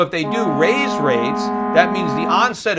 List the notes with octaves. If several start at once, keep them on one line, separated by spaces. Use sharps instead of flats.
G#3 A3 B3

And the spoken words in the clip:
if they do raise rates, that means the onset